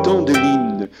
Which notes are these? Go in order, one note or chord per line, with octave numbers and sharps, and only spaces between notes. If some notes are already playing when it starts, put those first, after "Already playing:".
Already playing: F#2 E3 G3
E5 G5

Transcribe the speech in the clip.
temps de l'hymne,